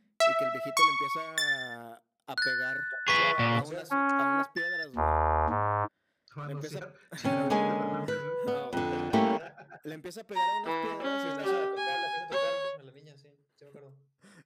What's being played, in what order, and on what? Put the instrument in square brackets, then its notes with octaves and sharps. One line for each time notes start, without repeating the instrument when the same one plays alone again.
[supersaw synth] E5
C#6
A6
[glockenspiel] F#6 A6
[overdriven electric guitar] G#4 B4 [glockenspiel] C#6 B6
[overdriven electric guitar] A#2
[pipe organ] C#4
A6
D#2
G#2
[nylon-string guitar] C3 C#4
D3 G#3 A#3 C#4 G#5
B4
B3
F2 D3
G3 A3 A#3 C#4 E4 G4
[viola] A#5
E3
C#4
G4
G#5
C#5